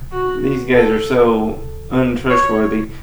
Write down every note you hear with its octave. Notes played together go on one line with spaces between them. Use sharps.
F#4
A4
C#5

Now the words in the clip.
these guys are so untrustworthy.